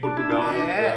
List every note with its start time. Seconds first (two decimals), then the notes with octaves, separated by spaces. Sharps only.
0.03 D4
0.17 E4
0.32 D4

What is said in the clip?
Portugal É.